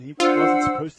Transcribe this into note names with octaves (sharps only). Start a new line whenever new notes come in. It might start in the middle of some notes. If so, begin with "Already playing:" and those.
D4 F4 C5 F#5 E6